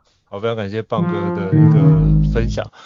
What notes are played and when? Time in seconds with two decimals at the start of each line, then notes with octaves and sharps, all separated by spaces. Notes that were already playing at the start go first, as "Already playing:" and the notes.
0.98 F3
1.52 A2 D#3
1.76 C#3
1.93 G#1